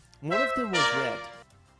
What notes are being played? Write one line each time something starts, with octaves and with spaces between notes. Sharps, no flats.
C5 E5
A#3 F4 A#4 D5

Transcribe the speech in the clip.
One of them was red